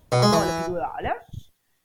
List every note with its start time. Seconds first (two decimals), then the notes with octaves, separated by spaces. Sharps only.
0.12 B2
0.22 G#3
0.33 E3